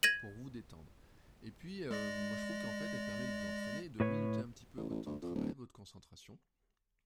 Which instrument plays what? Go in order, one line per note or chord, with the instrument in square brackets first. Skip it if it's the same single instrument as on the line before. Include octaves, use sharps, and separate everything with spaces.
[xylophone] G#6 A#6 D#7 F#7
[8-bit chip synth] G#3 D5 A#6
[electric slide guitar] A2 B4 C#5
[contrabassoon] A1
A1
D2
F2
D1